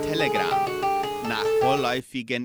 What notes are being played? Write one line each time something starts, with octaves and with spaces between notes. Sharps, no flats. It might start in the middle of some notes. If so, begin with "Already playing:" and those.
Already playing: D3 G#3
G#4
G#4
G4
F#4
G4
G#4
A4
A4
G4
F#4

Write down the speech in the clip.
Telegram. Nach vorläufigen